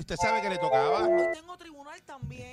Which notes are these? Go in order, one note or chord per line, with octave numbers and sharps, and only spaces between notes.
C5 F5 A5
C5
A5
A4 E5 G5
D5 F5
F4
E5